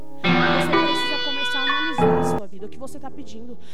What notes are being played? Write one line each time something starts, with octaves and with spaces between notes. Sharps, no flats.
E2 D3 F3 G3
D#6 F#6 G6
E4 G4 B4 C#7
C#6 A6 A#6
E1 F2 A4 G#5